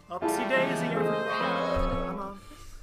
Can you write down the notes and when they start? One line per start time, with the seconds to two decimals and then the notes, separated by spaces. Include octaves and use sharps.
0.22 E3 G3 A3 E4 F4 G#4 A5
0.56 E2 C#3 F3 G#3
0.95 A3 G#4 C5 D#5 E6
1.40 F2 C#4 A4 B4 C#5